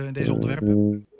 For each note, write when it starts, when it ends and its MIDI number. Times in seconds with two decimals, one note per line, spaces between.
0.19 0.51 33
0.61 0.93 44